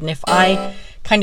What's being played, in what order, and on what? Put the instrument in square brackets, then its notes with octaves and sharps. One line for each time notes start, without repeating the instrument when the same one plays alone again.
[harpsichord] D3 G3 C4 E4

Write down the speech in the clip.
and if I kind